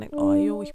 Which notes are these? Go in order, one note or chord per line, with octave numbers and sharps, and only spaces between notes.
D4